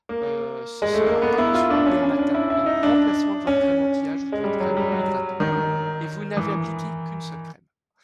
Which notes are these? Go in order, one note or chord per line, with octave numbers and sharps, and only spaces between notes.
A#3
G#3
A3
A#3
B3
E4
F4
D4
C#4
C#4
D4
E4
E4
D#4
D4
C#4
G#3
G3
F#3
G3
F#3
D#3
E3